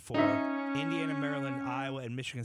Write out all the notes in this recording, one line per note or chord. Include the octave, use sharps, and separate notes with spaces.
C#4 D#4 E5